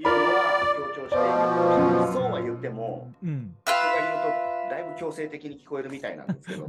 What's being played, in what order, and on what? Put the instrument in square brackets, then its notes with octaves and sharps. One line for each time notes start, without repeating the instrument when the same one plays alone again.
[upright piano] F4 A#4 B5 [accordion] D5
[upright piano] D6
[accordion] B2 F3 [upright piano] D5
[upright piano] F#2 F4
[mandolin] F4 B4 E5